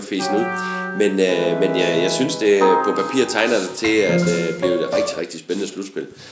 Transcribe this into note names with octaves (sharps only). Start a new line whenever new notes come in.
F#3 G4
E3 G#3 A3 B4
C4 D#4 G#4 A#5
C7
F3
F6
C#5
D5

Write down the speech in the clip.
fesen ud. Men, øh, men jeg, jeg synes, det på papir tegner det til at øh, blive et rigtig, rigtig spændende slutspil.